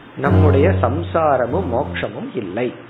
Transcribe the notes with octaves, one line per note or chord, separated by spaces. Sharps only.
F#2
F2